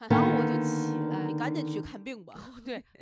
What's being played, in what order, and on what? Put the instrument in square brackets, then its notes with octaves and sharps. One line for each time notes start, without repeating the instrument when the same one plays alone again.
[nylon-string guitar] D3 D#3 A#3 B3